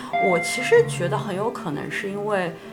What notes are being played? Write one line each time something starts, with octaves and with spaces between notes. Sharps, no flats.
F5
C#2